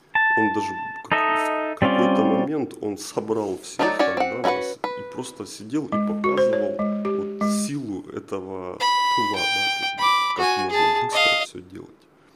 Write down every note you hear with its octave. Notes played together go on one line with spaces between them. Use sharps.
A5
D#4 A4 D#5 E5
G3 C4 C#4 F4 D5
F#3 A3 D#4 E4 D5
C#4 F#4 C#5 D5
C4 F#5
C#4 E4 F#4 B4 F#5
B4
G#3
F#4
C5
C#5
G#3
G4
G#3
B5
G5
B5 D6
F#4 G#5
G#4 A5
D#5 F5